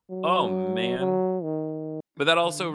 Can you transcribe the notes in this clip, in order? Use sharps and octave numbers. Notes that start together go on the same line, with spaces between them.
F#3
F#3
D#3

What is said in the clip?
oh man but that also Mhm.